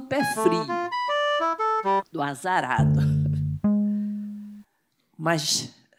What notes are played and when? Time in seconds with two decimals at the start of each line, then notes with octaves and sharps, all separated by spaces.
0.19 G#5
0.36 A3
0.68 F4
0.92 B5
1.09 D5
1.40 E4
1.59 A4
1.84 G3
2.79 F#1 D3 A3
3.64 G#3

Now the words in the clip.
pé frio, do azarado. Mas